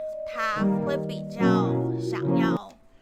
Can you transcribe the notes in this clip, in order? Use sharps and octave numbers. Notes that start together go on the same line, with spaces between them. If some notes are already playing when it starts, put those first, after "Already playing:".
Already playing: D#5
D5
B4
D#3 G3 A#3
B2 F#3 A#3 C#4 A#4
E4
F4
F#4
C#3 F3 A#3 C#4 E4